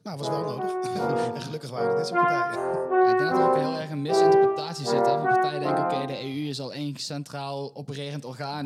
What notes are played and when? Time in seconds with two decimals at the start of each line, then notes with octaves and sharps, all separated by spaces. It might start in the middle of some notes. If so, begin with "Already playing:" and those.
0.18 A2 E3 G#3
0.57 F#4
0.95 E2 C#3 F3 A#3
1.74 C#3 F#3 A#3
2.13 F4
2.51 F2 C3 F3
2.90 F#4
3.30 A#2 G3 C4
4.07 A2 E3 G#3 G4
4.84 A#2 G3 A#3
5.23 F#4
5.62 G#2 F3 A3 C4